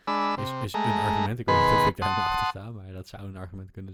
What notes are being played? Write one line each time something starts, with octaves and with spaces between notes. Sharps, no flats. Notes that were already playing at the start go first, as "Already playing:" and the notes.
G#3 D4 B5 E6
C3
G#3 A3 A#5
B2 D#3 G#4 B4 B5 C6
F#5 A5 C6 D#6